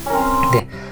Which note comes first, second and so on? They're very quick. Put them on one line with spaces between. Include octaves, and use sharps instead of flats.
C#4 A#4 C4 C5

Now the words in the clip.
で、